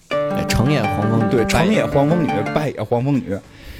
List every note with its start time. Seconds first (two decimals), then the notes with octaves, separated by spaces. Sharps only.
0.11 D3 D5
0.30 G3
0.49 G3
0.66 D3
0.83 D3 G5
1.02 G3
1.20 G3
1.38 G3
1.56 A3
1.74 D3
1.92 D3
2.11 A3
2.29 D3 G5
2.46 A3 F5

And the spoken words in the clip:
对，成也黄蜂女，对，败成也黄蜂女，败也黄蜂女。